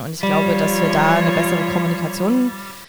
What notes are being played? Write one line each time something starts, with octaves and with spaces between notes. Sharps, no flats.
F3 G3 C#5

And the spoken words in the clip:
Und ich glaube, dass wir da eine bessere Kommunikation